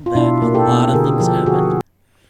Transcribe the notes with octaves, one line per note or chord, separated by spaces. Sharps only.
F4
B2 D4 E4
A#3
G4 A4
B2
D3 G#4 A#4
F3 G4 A4
D3 F#4 G#4